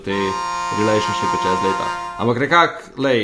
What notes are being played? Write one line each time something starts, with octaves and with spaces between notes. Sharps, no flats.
F3 F4 A#5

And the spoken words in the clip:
te relationshipe čez leta. Ampak nekako,